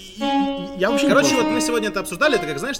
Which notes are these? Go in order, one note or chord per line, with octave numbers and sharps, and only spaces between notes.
C#4
C#4
D#4
F4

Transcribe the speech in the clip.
и- и- я вообще не Короче, понял, вот мы сегодня это обсуждали, это как, знаешь,